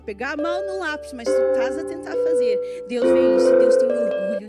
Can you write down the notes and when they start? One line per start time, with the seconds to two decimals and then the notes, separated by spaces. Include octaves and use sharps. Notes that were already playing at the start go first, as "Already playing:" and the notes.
0.39 D5
1.26 D4 G4 C5
2.14 B4
3.02 C4 F4 A4 C5
3.36 B4
3.45 C5
3.90 D5
4.11 D5